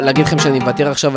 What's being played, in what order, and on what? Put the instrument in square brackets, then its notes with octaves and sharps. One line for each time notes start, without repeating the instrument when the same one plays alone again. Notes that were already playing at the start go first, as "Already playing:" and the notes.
Already playing: [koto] A#3 F4
[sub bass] D#3 [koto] G3
[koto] A#3 F4 G#4
G3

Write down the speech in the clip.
להגיד לכם שאני מוותר עכשיו